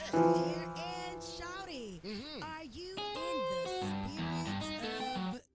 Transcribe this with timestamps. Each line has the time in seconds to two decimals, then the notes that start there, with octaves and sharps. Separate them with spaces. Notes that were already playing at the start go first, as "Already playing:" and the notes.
0.13 E3 F3
2.98 G#4
3.17 C5
3.66 F#4
3.82 G2
4.18 E2
4.47 G2
4.61 D#4
4.84 A3
5.00 G5
5.15 F#3